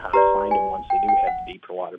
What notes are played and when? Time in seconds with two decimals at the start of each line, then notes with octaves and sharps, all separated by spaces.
0.13 G4 B4 D5 A#5
0.51 G#5
0.90 G5
1.09 G5
1.27 F#5